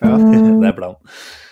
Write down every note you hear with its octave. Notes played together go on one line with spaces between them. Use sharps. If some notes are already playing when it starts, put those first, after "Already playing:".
A3